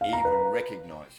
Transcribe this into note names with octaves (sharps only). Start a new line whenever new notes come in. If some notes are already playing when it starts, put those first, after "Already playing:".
F5
A#5
B4